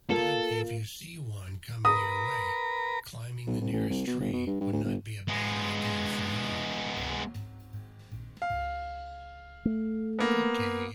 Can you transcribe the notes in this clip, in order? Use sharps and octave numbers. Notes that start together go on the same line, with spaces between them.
A#3 F4 A4
A#4 B4 A#5 D#6
B1
C2
A1
C2
B2
G1
B2
G2
G2
D2
G1
G#3 B3
F5
A3
A#3 B3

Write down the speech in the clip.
But if you see one coming your way, climbing the nearest tree would not be a bad idea for you. Okay,